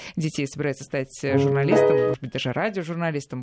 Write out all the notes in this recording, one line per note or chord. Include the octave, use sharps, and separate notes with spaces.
C#3
D#4 G#4 B4 D#5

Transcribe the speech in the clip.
детей собирается стать журналистом, может быть, даже радиожурналистом.